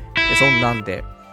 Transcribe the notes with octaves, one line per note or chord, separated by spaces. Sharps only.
E4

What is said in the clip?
で、そんなんで、